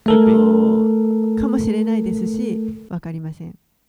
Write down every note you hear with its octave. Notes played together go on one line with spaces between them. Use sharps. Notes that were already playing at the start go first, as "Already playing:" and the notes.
A3 A4 A#4